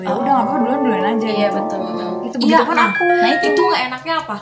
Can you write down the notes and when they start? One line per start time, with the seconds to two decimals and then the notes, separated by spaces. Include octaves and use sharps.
0.07 C4
0.19 C#5
0.40 G3
0.60 A4
0.73 D4
1.00 C#5
1.21 G4
1.36 F4
1.53 D#4
1.73 D5
1.94 F3
2.09 F#3
2.77 D7
2.95 G#6
3.10 F5
3.31 A#6
3.43 G#4
3.59 B5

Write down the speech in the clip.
Ya Oh, udah nggak oh. apa-apa duluan duluan aja iya gitu. betul betul. Gitu. Iya, begitu pun nah, aku nah itu, itu nggak enaknya apa?